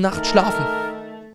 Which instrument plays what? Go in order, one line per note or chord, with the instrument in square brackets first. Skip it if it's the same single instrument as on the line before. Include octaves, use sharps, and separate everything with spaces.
[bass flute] D#3 [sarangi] A3 [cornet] A#4